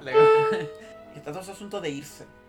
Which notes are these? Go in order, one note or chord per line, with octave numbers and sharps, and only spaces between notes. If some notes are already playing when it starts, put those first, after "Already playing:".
A4